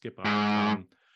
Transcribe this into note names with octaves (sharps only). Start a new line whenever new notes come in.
G#2